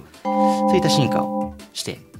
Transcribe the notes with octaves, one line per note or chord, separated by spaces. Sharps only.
G#3 D4 C5 G5 B5